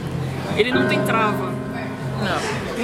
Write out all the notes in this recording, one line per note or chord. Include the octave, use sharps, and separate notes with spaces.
C3 F#3 G#3 D#5 F#6 G6